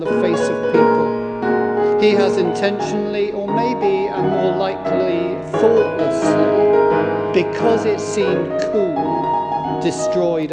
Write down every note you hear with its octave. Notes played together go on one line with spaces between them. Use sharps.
A#2 G#3 B4
C#5
B4
B4
A#2 G#3 A#4
A#2 G#3 F#4
G#4
A#2 G#3
F#5
F#2 D#3 F#3 G#5
F#2 D#3 F#3 A#5
G#5
F#2 D#3 F#3 G#5
F#5
E5
F#5
F#2 D#3 F#3 E5
G#2 E3 G#3 C#5
B4
E4
G#2 E3 G#3 D#4
E4
G#4
A#4
G#2 E3 G#3 B4
G#2 E3 G#3
B4
F#2 D#3 F#3 C#5
D#5
E5
F#2 D#3 F#3 G#5
A#5
G#5
A#5
G#5
A#5
G#5
F#2 D#3 F#3 F#5
D#5